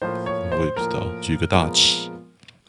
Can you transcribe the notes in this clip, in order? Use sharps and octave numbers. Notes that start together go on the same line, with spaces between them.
A2 F3 A#3 C5
C#5
C5
A2 F3 A#3 A#4
A#2 F3 G#3 B3